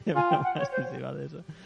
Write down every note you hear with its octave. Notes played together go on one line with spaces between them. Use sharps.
F4 G#5
G5
F#5
C#5
C5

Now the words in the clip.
Es broma, sí, sí, va de eso.